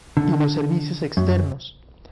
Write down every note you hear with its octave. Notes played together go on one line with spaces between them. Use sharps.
D3
F#2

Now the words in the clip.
y los servicios externos.